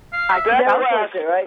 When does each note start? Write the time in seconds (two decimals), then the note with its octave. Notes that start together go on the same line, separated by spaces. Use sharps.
0.13 F5
0.31 E5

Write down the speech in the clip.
I can That glass, it, right?